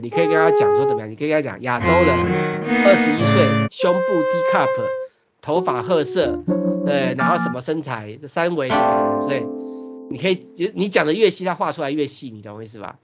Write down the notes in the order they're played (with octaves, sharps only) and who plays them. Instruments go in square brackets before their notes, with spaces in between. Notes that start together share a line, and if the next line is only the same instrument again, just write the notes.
[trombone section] G#4
[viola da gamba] F2 F3
D#3 F#3
A#3 B3 D#4
A2 C#3 D5
[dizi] C5
[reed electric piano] F#4
D#2 D4 F4
F3 F#3 D4 E4 C5 C#5
F3 A#3 G#5 D6 F6 A6
[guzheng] A3 C4 D4 F4 G4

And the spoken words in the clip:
你可以跟他讲说怎么样？你可以跟他讲亚洲人，二十一岁，胸部 D cup，头发褐色，对，然后什么身材，三围什么什么之类。你可以，你讲的越细，他画出来越细，你懂我意思吧？